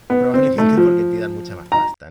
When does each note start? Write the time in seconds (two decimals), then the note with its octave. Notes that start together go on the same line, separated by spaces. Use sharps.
0.10 B3
0.34 C4
0.58 A3
0.77 F3
1.72 A#5